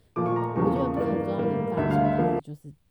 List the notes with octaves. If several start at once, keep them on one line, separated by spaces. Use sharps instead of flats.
A#2 F3 A3 D6
C#6
A#5
E2 C#3 F3 A#3 C#6
C#6
G2 E3 A#3 D5
A2 G3 A#3
D2 D3 G3 E5
F5
E5
F3 A#3